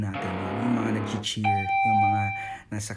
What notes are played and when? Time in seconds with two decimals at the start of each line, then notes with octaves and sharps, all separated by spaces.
0.15 G#2 C#3
1.45 G5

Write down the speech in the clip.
natin, yun, yung mga nag-cheer, yung mga nasa